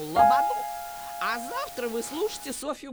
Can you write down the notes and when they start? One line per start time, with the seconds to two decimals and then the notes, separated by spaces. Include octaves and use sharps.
0.16 F5 G#5